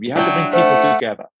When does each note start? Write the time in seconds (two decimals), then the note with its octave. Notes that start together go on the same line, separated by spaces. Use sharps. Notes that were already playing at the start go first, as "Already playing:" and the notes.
0.16 F#3 D4 E4 G5
0.53 A3 C5 F#5